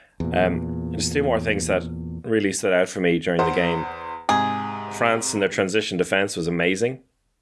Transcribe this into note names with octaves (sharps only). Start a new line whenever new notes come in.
E2 A#2
E2 C5 F#5
G#2 C3 G#4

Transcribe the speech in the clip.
Um, just two more things that really stood out for me during the game. France and their transition defense was amazing.